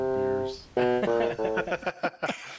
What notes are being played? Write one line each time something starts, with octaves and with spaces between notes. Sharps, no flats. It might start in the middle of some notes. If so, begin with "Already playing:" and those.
Already playing: C3
B2
A#2
A2